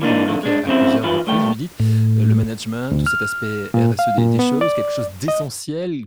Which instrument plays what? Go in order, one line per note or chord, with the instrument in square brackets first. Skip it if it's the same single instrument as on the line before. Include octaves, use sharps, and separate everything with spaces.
[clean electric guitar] E3 A#3 D4 D#4
C2 F2 D3 D#3
G#3 D4
F2 C#3 C4 E4
D#3 E3 F4 B4
G2 A3 G5
[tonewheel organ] A2
[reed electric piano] D2
F6
A#2
F5
A#2
B3
D5
D#5